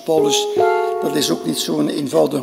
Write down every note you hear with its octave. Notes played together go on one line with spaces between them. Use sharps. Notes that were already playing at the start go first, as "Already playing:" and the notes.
G#4
F#4 A4 F5